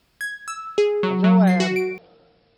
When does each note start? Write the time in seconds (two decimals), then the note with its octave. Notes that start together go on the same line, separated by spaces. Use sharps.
0.21 G#6
0.48 E6
0.78 G#4
1.03 F#3
1.24 F#3
1.47 C7
1.60 F#4
1.76 D7